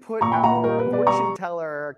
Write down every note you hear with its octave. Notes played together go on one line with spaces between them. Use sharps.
A#2 A#5 C#6
G5 B5
A#2 F#5 A#5
G3 A#4
B4
B2
B4 D5
G3 A#5 C#6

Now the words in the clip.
put our fortune teller